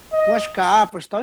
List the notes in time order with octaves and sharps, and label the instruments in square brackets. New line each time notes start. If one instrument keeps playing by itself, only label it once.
[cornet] D#5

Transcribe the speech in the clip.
com as capas tal.